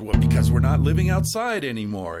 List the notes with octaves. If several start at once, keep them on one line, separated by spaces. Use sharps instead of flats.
D#2 A2